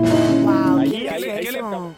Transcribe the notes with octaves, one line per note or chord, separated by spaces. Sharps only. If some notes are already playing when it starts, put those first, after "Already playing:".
Already playing: A#2 E4
D#4
C#4
D#4
C#4